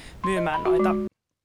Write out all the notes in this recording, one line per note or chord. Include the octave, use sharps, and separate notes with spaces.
C6
D#5
B5
F#4
G#3